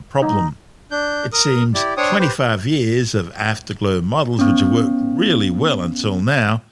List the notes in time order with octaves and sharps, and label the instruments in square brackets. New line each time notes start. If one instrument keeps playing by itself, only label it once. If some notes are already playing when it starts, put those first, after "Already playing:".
[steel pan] D#4
[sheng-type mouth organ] D4 G6
A#4 D#6
E4 G4 D5
D4 C5 C#5 G5 C#6 D#6
G4 B4 C5
[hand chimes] B3 C#4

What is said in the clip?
problem. It seems 25 years of afterglow models, which have worked really well until now,